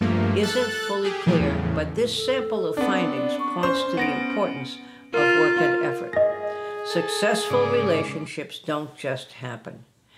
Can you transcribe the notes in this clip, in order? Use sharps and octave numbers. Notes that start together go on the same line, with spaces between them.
G2 F3 A3 A#3
A4 F#6 A6
G4 G#4
A#2 E3 F3 G3 G4 G#4
E2 A2 C#3
A4
B3 C4 D4
D5
C#6
C#4 C5
B3 C#4 A#6 D7
F4 A#4
G#4 D#5 A#6
A4
G#2 C#3 D5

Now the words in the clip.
isn't fully clear, but this sample of findings points to the importance of work and effort. Successful relationships don't just happen.